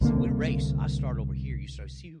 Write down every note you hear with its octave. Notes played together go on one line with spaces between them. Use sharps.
C2 D3 A#3